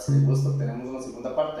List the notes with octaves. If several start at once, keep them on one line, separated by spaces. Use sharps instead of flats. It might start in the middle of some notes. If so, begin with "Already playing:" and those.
C#3